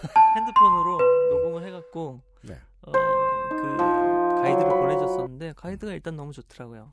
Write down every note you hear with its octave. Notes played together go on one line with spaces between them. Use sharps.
A5
C6
B4
C5
D#4
F3
F#3
B5